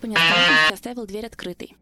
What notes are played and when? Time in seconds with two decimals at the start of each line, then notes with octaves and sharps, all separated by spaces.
0.16 E3
0.32 F3
0.48 D#3